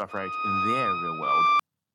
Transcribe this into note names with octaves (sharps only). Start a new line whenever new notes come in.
D#6
D6